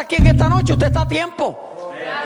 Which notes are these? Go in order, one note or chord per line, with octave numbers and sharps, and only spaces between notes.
D#1 C3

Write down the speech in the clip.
aquí en esta noche, usted está a tiempo.